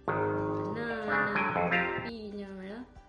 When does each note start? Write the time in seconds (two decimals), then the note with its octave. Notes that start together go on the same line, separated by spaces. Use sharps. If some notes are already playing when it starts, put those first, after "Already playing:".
0.08 G#1 D#3
0.90 D5 F5
1.08 C#3 C4 D4
1.35 D3 F#3 G5 G#5
1.56 F2
1.71 C4 F4 G4 F5 A5 A#5